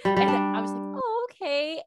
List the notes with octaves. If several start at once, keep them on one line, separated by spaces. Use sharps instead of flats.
G3
G3
D4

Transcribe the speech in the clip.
And I was like, oh, okay.